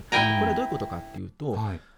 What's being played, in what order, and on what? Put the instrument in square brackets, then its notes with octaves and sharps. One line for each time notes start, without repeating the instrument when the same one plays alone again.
[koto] E4 G5 G#5 A#5